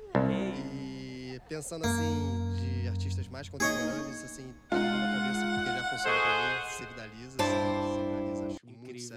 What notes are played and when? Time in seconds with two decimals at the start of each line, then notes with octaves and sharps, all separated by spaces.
0.15 C2
1.84 F#2 A#3
3.60 A#3 D#4 G#4 C#5 D#5
4.72 G#3 D#4 F4 F#5
6.06 G#4 A4 C5 D#5 C#6
7.39 G2 E4 C5 D5 A5